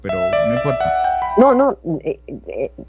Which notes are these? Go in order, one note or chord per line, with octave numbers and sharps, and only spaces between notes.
E5
D5
E5
F#5
G5
B5
C6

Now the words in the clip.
pero no importa. No, no, eh, eh,